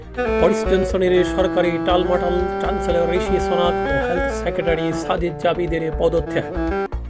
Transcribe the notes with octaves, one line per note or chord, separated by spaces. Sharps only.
B3
A3
A3
F#3
D3
E3
G3
A3
G3
C#4
B3
C#4
A3
F#3
G3
E3
E3
D3
D3
E3
D3
F#3
E3
G3